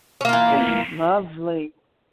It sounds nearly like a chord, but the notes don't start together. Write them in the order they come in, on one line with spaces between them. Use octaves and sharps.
C#4 A#3 F4 E3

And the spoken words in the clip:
Lovely.